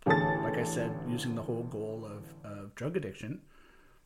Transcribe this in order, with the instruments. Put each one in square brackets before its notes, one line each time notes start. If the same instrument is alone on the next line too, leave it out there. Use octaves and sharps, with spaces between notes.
[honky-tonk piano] A1 D3 G#4 A4 A5 A6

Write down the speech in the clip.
Like I said, using the whole goal of, of drug addiction,